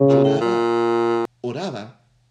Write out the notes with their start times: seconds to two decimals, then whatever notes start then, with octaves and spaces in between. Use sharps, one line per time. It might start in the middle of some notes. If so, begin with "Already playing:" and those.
Already playing: C#3
0.09 A#2
0.24 A2
0.41 A#2